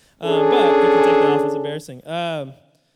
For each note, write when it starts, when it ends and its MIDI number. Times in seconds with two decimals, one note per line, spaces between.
0.25 1.78 61
0.25 1.78 62
0.25 1.78 68
0.25 1.78 69